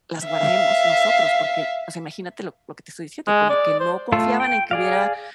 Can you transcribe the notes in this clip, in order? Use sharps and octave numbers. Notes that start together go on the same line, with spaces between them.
E5 F5
G#3
D5
C5
A3 F4 A4
G5
G#4 D5 F5